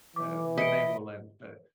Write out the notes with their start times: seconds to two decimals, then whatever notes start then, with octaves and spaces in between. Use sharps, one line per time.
0.16 E3 D6
0.58 E4 D#5 B6 C#7 D7